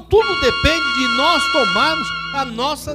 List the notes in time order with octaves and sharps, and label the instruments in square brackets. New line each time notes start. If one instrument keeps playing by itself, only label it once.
[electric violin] C#6 F6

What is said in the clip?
tudo depende de nós tomarmos a nossa